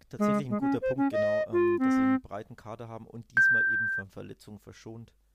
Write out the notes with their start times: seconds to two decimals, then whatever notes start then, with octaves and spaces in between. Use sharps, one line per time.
0.19 G#3
0.50 G#3
0.61 C#4
0.82 C5
0.97 C#4
1.13 D#5
1.52 F4
1.79 C4
3.37 G6